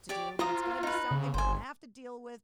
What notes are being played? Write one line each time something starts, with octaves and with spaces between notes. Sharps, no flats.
G4 C#5 D5
F4 C5 A#5 D#6
D#4 B4
C#3
G1 C5 G#5